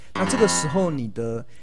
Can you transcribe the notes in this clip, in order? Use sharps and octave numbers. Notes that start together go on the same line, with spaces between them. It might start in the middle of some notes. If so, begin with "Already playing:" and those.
G2
F2
F2